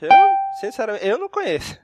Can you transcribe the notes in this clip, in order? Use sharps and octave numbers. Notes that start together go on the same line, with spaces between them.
G5